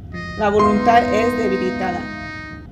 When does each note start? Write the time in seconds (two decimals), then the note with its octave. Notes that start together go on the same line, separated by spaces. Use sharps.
0.14 F3 D#5
0.59 G#3 B3 D#4 E5 F5 C6